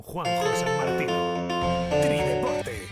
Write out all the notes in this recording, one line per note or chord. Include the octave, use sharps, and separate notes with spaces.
F3 F5
G#4
A4
F3
A4
F2
F#4
F2 F4
F2
F4
F3
D3 D4
F#3
D4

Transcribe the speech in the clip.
Juanjo San Martino. Trideporte.